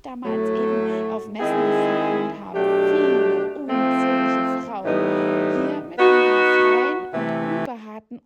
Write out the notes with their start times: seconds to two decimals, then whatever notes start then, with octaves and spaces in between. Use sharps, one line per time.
0.24 A2 F#3 A3
1.39 D#3 G#3 C4 E4 G#4
2.54 B2 F#3 A3 D4 G4
3.69 F3 A3 C4
4.83 A2 E3 G3 B3 D#4
5.98 B3 D#4 F#4
7.14 C3 E3 A3